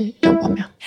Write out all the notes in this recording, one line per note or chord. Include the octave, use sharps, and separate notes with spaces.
E4